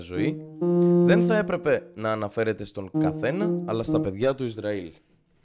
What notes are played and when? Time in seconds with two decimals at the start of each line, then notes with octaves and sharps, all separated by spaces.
0.16 D#3
0.62 F3
2.94 D#3
3.41 F3
3.88 D#3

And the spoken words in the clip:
ζωή δεν θα έπρεπε να αναφέρεται στον καθένα, αλλά στα παιδιά του Ισραήλ.